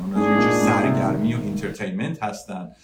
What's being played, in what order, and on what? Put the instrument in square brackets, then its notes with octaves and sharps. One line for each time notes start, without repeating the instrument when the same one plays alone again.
[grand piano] G#2 [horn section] G#3 D4 G#4
[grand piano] G#2
A#2
G#2
C3
D#3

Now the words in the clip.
اونا یه سرگرمی و entertainment هستن.